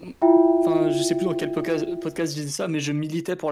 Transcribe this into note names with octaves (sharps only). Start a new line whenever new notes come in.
E4 F4 E5 G5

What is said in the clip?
Enfin, je sais plus dans quel podcast, podcast je disais ça, mais je militais pour